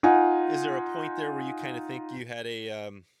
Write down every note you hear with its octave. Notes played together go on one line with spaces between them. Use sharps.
D#4 F4 F#5 G#5